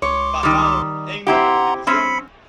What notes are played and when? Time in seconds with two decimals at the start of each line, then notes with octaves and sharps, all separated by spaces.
0.02 C#2 C#5 C6 D6
0.43 D#3 G3
1.27 C4 E4 G4 F#5 A#5 C6
1.87 C4 C#4 B5 B6 C#7